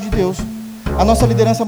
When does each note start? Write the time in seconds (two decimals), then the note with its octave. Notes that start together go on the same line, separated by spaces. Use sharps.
0.12 D3
0.39 A3
0.86 C#2
1.20 A#2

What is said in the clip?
de Deus, a nossa liderança é